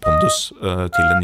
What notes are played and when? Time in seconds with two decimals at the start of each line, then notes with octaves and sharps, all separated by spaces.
0.05 D#5
0.94 F5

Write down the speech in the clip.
pondus eh, til en